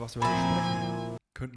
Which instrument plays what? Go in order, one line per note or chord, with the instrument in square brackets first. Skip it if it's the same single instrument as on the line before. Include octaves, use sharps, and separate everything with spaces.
[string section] D2 F3 C4 [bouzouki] A#2 E4 [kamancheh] G#5 [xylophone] B5